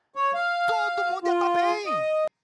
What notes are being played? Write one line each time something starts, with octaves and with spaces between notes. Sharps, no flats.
C#5
F5
F4
D#5